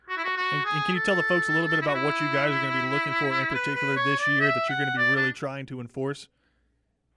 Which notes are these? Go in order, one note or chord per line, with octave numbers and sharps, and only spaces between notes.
F#4
E4
F#4
F#4
G#4
A4
E4
F#4
E4
B4
B4
C#5
D5
E5
F#5
D5
D4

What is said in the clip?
And, and, can you tell the folks a little bit about what you guys are going to be looking for in particular this year that you're going to be really trying to enforce?